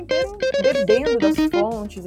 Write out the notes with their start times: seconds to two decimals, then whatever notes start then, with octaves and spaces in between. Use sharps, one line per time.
0.11 C5
0.42 C5
0.54 C#5
0.64 C5
0.75 C#5
0.90 C5
1.06 A#4
1.22 D#4
1.38 D#4
1.54 F4